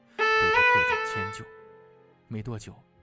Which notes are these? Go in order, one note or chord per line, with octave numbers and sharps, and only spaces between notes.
A4
B4
A4